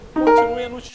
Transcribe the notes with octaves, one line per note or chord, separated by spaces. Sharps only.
D#4
A#4
F5